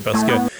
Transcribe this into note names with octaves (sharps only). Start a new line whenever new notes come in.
A2 A3
B3